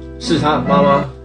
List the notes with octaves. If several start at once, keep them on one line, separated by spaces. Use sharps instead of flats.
F3 A3 B3 C#4
F3 G3 G#4 E5